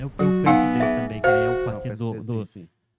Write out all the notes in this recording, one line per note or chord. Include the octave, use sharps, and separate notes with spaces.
F#3 F#4
B3 D#4 F5 F#5 G#5 E6
G#4 E5
F#4 C5 F5 F#5